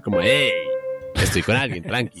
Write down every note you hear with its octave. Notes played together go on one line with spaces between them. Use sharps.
C5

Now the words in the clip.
como, hey, estoy con alguien, tranqui.